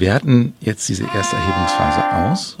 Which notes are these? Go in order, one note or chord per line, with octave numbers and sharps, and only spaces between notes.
F4
C4 D4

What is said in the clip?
werten jetzt diese erste Erhebungsphase aus